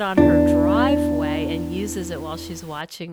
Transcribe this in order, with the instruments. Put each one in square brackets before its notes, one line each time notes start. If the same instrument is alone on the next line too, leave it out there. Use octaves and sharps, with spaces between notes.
[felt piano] E2 [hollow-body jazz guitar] D4